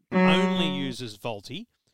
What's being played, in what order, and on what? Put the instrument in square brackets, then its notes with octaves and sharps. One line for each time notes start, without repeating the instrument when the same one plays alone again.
[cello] F#3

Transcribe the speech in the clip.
only uses VoLTE,